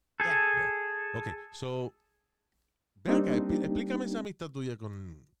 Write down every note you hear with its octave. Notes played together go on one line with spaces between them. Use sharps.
G#4 A4
G3 A#3 C4 D4 D#4 G4